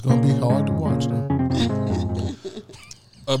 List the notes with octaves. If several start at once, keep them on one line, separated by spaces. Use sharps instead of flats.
A#2 C#3 A#3
C#3
G#2 C#3 G#3
F2
G#3
A#2 C#3 A#3
C#3
F2 C#3 C#4
C3 C4
F2 C3 C4
A#2 A#3
G#2 C3 G#3
F2
F2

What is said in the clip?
gonna be hard to watch though. Up